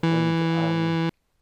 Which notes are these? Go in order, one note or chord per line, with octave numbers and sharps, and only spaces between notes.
E3